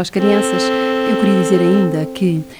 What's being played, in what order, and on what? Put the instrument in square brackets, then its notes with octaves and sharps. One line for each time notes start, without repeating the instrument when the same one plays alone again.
[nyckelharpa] C4 A4